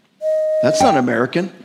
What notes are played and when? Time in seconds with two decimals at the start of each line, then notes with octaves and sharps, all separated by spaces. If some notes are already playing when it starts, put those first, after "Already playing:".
0.22 D#5
0.80 G5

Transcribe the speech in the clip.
That's not American.